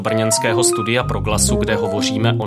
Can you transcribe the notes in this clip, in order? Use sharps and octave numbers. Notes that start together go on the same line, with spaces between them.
E5
A#5
F4
D#6
G1
C2
G#3
A#4
E5
C4
A#2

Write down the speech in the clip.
brněnského studia Proglasu, kde hovoříme o